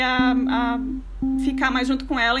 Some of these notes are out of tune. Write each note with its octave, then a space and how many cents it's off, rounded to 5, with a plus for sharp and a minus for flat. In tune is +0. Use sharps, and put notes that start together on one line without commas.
C4 +0
C4 +25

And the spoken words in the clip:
a, a ficar mais junto com ela.